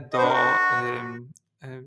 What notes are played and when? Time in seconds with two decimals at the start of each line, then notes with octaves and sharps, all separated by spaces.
0.13 D#5
0.18 C5
0.23 D4
0.28 A#4
0.34 F#4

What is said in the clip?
do, y,